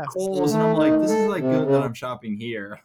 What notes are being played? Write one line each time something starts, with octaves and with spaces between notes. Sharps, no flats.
D3
A3
D#3
A4
C3
C#3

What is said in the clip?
at Kohl's and I'm like this is like good that I'm shopping here.